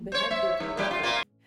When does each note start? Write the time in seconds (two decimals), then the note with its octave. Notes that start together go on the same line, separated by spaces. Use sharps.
0.12 C5 C#5
0.31 E5
0.60 G2
0.77 A#2 G3 G4
0.91 F4
1.03 A#2 A#3 F4